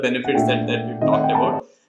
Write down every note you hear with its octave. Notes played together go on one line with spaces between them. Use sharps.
F#5
A#2 A3 D4 G5
D#3 A3 C4 D#5
F#5
G5
A5